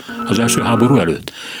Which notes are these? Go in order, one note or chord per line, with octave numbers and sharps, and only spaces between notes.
A#3 F#6
E6
A#3
F#6
F#3 E6
D#6
C#3 C#6
D#6
B3 E6